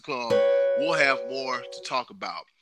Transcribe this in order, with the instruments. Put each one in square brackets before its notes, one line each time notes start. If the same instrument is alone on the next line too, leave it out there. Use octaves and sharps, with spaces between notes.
[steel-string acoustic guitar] F#4 B4 C#5 G5